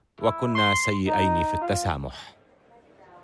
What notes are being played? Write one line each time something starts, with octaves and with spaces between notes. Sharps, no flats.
E4
C6
D#4
F4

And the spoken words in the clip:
وكنا سيئين في التسامح.